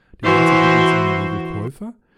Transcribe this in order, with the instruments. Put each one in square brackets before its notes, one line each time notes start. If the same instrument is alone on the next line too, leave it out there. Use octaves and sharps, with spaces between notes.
[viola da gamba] E3 F#4 C5